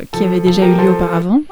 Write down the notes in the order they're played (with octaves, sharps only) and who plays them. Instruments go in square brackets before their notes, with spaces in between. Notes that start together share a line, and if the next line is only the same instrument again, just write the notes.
[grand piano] F3 A4
F3 A4
G4 A#4
F3 A4 C5